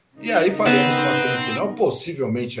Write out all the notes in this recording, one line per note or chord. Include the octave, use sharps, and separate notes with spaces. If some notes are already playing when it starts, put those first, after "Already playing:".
C#3 D#4 A#4
B3 C4 B4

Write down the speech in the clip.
e aí faremos uma semifinal, possivelmente